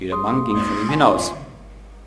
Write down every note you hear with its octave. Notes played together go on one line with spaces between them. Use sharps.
G#4 C6 D#6
A#3
D#4 C6 D#6
G#4
C4 G#5 C6
F4